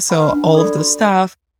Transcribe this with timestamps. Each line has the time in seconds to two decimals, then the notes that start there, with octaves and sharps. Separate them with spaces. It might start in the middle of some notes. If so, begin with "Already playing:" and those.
0.10 B4 F#5 B5
0.31 D4
0.55 A4 D5 B5
0.78 F#4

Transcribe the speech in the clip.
So all of the stuff.